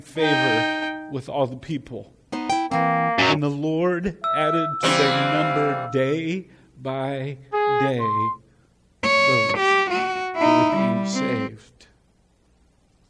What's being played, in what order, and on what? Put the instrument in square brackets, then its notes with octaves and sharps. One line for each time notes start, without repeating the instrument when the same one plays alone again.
[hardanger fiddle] D#4 G5
[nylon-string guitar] B3 D#4 C5
E4 G5
[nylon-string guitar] E3 C4 [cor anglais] A#3
[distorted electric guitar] F#2 F#3 [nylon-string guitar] A#2
[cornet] E5 [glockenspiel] E6
[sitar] E3 G3 C4 [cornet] F5
[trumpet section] G#4
C6
[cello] C#5
G4
F#4
D#4 E4
G3
C4